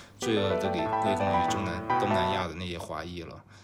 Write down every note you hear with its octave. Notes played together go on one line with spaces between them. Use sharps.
B3 G4 B4
A4 D5
G2
B4 E5
A3 D5 G5
E5 A5
A2
G5 B5
B3 E5 A5
D5 G5
E2
G5 B5
A2
A2
B2 G5 B5
B2 E5 A5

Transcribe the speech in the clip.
罪恶都给归功于中南东南亚的那些华裔了。